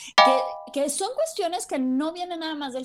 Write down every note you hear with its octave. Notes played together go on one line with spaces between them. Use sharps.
D#5 F5 G5 G#5 B5 D6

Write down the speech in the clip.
que, son cuestiones que no vienen nada más del